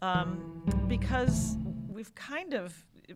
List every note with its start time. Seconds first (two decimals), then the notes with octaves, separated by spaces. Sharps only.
0.15 E3
0.67 C2 G#2 F#3 G3
1.27 C3 E3 A3